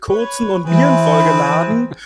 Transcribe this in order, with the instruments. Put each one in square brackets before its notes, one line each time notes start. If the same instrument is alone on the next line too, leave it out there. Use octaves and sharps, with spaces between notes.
[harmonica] B4 C#5
[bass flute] E3 [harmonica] C4 G#4 B4